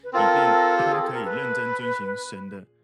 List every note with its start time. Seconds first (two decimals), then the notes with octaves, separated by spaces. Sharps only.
0.04 B4
0.13 C4 F4 A4 A#4
0.77 G4
0.90 G#4
1.02 A4
1.13 A#4
1.25 B4